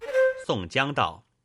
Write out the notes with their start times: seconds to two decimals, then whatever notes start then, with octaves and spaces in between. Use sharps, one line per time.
0.01 A#4
0.06 D5
0.12 C5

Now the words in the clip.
宋江道。